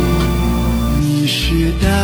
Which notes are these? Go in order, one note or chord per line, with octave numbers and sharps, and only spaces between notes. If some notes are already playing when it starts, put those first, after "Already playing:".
Already playing: A#2 F3
A3
A#1
A#1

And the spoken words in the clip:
你是大